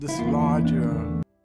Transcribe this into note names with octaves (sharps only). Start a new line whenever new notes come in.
E4
E2 E3 A#3 F4
E4
D4
E2 D3 A3